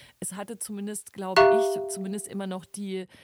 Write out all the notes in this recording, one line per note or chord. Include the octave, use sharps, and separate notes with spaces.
G4 E5 F5 A#5 C#6 F#6